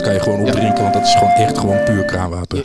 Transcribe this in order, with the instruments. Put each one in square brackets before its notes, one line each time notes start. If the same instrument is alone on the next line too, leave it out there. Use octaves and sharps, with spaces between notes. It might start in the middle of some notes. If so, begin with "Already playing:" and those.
Already playing: [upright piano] E3 G3 C4 [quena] D5
[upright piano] A#2 G3 C4 [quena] E5
[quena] E5
F5
F5
F5
[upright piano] D3 A3 C4 E4
[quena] D5